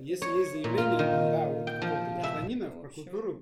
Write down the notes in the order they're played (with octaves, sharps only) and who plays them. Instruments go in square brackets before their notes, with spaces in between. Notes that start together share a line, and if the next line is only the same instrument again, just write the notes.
[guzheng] C#5
A#2
F4
D#3
G5
F3
E5